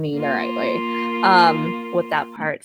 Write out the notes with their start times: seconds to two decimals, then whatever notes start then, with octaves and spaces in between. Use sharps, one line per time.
0.15 A#3 F4